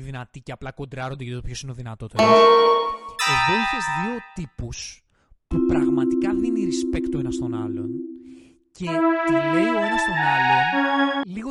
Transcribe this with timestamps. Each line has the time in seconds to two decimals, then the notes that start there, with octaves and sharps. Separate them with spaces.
2.19 A3 A#4 C#6
3.19 G5 A#5 B5 D#6 E6 A6
5.51 C4 E4 F4
8.86 E4
9.81 A5 A6
10.13 F#5 G#5 A#5
10.72 C#4 G#6